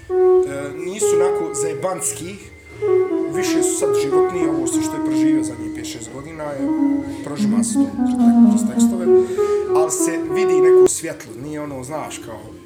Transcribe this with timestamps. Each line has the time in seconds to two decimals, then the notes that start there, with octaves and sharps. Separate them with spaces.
0.09 F#4
1.01 G#4
2.81 G#4
2.88 F#4
3.10 E4
3.33 F#4
3.46 E4
3.57 F#4
3.81 G#4
4.11 F#4
4.35 F#4
4.42 E4
4.72 D#4
6.58 C#4
6.67 D#4
6.78 C#4
7.38 G#3
7.52 A#3
7.75 C#4
7.98 B3
8.17 B3
8.21 A#3
8.34 A#3
8.45 G#3
8.75 A#3
9.06 F#4
9.37 G#4
9.68 F#4
9.99 E4
10.29 F#4